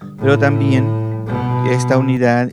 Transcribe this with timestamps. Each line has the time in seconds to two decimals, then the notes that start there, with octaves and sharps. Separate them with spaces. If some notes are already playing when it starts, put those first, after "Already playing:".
0.18 A2
1.27 B2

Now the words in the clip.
pero también esta unidad